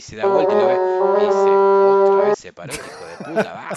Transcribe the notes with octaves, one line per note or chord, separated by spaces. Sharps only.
G3
F#3
G#3
F#3
G3
G#3
G3
G#3